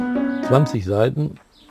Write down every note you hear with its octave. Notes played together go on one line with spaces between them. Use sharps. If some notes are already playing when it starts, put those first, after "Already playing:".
Already playing: B3
C#4
D#4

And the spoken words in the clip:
20 Seiten